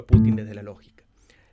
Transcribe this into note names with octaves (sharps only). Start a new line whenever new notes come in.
A2